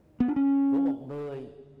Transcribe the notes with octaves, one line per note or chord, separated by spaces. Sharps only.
B3
D4
C#4